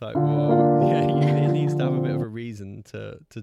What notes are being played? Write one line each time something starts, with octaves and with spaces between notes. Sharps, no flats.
D3 F4
D4
A#3 F4
D4
A#3 D4 G4
D3
F3
C4